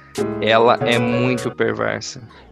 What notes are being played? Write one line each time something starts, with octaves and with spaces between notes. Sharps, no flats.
A2 G#3 G#4
B2 A3 C#5
B4
C#5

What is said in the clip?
ela é muito perversa.